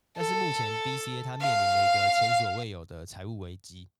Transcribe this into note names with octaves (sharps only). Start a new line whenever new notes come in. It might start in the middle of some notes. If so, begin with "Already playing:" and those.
A4
F5